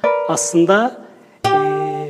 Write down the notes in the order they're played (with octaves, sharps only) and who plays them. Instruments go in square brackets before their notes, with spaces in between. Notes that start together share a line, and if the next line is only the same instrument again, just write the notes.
[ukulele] A#4 B4 D5
[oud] G4